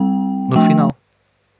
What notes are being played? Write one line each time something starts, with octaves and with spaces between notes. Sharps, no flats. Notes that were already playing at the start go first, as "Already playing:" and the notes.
Already playing: G3 C4 G5
F3 A3 D4 G5